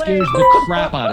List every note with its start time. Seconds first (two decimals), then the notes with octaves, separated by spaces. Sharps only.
0.20 E6
0.28 D6
0.35 C5
0.42 B5